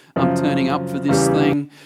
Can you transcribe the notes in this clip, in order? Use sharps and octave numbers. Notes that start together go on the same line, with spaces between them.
F#2 C#3 F3
E2 C#3 E3 G3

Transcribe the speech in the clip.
um, turning up for this thing.